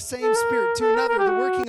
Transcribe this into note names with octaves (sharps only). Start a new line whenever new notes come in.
A4
A#4
A4
A#4
A#4
G4
F#4